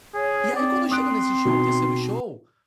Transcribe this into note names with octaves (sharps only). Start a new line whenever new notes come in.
G#4 C#5
C4 D5
C6 D#6 F#6 D7
B2 D#4